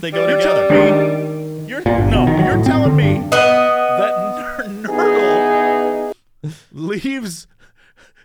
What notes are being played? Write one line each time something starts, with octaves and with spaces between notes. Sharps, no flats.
G3
D#3 G#3 D4 G4
A#2
G1
B2
D#3
F#3
A2
C4
D3
G2
B3 D#5
E3 B3 D#4 G#4